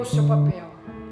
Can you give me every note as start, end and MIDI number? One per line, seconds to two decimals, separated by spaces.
0.13 0.51 50